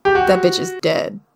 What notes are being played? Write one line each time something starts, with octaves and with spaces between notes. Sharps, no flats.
G4
F#4